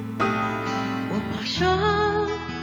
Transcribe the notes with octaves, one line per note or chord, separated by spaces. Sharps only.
B1 A3 G4 D#6 D#7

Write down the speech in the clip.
我爬上